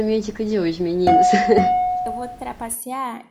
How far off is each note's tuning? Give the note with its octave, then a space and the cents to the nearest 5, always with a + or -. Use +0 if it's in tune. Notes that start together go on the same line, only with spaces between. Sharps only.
F#5 -30
F#5 -25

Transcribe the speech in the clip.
é a minha dica de hoje, meninos. Eu vou trapacear